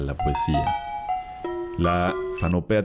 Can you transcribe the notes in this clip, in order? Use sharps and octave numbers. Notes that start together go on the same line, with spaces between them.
F#5
A#5
F5
G#5
F#5
F4
D6
F#4
E7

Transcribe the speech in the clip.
la poesía. La fanopea